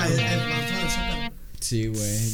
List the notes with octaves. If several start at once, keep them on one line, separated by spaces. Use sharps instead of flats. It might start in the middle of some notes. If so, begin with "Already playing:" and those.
A#3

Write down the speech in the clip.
Ah, eh, cuando estuvo en el Zócalo. Sí, güey.